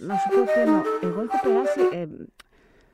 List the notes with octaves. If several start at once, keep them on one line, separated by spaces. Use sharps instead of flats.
G5
G4
D#5
D#4
A4
A4
G5
G4
D5
F#4